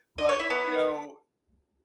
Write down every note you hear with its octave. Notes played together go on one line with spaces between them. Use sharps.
D#5
C#5
E4
B3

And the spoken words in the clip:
but you know